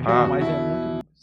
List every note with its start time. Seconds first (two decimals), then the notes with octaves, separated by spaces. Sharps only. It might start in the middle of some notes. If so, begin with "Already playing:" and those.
Already playing: E2
0.09 F#4
0.17 B2
0.25 F#4
0.40 B2 E4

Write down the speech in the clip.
Geral, Ah, mas é muito.